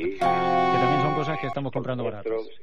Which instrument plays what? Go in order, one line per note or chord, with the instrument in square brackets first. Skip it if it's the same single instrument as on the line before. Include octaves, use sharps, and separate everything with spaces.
[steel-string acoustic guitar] F2 C3 [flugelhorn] F#4 [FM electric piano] F5 G5 [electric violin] C#6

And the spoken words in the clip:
Sí, sí, sí, que también son cosas que estamos comprando baratas.